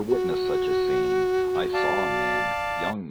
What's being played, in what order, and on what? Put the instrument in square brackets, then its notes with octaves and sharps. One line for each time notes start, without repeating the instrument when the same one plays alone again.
[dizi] F#4
[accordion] D5 F5 A5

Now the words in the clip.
witnessed such a scene. I saw men, young